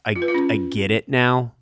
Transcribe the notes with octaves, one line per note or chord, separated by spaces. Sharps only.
F4
B4
F4
C#4